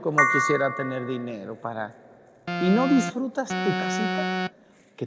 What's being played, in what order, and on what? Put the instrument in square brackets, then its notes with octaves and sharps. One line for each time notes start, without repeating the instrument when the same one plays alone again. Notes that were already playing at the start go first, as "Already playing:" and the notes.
[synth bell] C#6 D6 F#6 A#6 C7
[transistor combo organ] F3
F#3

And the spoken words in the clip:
como quisiera tener dinero para... ¿Y no disfrutas tu casita que